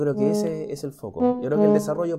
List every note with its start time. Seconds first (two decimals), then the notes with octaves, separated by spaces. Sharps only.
0.15 G#3
1.20 B3
1.55 G#3